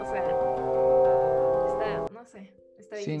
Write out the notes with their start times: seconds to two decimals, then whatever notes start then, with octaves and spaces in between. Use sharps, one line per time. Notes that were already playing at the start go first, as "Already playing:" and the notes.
Already playing: C3 G5
0.09 F#3
0.25 D#3
0.41 C3
0.57 C3
0.73 F#3
0.90 D#3
1.05 C3
1.21 E3
1.37 C#4
1.53 G#3
1.69 E3
1.85 E3